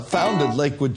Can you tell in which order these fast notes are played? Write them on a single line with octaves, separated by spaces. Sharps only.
F#5 D4 E4 F#4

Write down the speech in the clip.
founded Lakewood